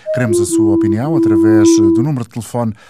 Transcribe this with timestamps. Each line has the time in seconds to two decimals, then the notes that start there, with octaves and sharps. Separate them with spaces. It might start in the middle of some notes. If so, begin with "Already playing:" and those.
0.07 D#5
0.28 F4
0.50 E4
1.04 E4